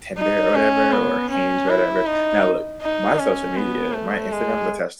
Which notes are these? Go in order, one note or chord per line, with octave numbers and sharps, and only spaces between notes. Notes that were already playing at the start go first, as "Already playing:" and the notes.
D#4
C#4
B3
C#4
E4
D#4
D#4
C#4
B3
A3
G#3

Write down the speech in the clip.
Tinder or whatever or Hinge or whatever. Now look, my social media, my Instagram is attached